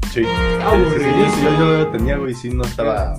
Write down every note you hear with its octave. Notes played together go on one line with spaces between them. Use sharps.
G#2 F3 A#4
A#4
D#2 D#3 G#4
G#4
G#2 F3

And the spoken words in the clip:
Sí. Está aburrido. yo, yo, lo tenía, güey, sí, no estaba.